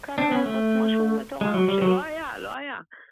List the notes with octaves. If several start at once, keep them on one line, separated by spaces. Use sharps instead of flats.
C4 D4
B3 C#4
A3
G#3
F#3
G3
F#3